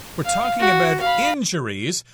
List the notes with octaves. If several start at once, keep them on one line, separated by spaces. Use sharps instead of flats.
F5
F#4
F5 B5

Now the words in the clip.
We're talking about injuries.